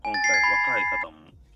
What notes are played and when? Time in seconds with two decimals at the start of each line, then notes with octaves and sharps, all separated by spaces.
0.05 G#5
0.14 A6
0.24 C7
0.34 G#6
0.44 B5